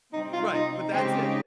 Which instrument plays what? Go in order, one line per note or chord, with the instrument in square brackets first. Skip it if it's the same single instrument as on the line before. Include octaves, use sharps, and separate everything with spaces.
[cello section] C3 G3 C4 [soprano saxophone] D#4
[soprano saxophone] F4
D#4
[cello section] C#3 G#3 D#4 G4 [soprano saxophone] C4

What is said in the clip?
Right, but that's it.